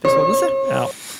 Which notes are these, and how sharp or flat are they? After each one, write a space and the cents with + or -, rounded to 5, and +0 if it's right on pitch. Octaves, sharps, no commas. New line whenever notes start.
C#5 -40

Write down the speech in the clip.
episode, si. ja.